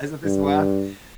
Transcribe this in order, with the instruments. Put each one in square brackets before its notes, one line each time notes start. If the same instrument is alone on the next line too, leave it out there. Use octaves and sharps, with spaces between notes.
[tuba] G2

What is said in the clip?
Also das war,